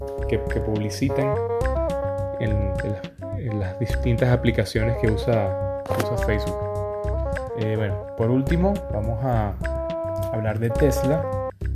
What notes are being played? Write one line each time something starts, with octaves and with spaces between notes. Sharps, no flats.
C#3
C#3
G#3
A#3
A#3
C4
E4
C#4
C#4
E4
C4
C#4
C#4
G#3
A#3
C#4
C#4
C4
G#3
G3
G#3
E4
C#4
C4
A#3
C#4
A#3
G#3
C#4
E4
C#4
C#4
C4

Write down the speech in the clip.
que, publicitan en, en, las distintas aplicaciones que usa usa Facebook. Eh, bueno, por último, vamos a hablar de Tesla,